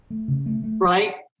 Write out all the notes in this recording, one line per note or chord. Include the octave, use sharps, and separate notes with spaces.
A3
C#3
A3
A3